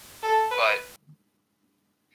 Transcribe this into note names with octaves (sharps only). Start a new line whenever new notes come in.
A4
B4